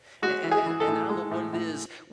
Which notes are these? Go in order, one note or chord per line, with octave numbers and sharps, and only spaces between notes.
G#3 F#4
E3
G#4
E3
A4
A2
G#3
A2
A2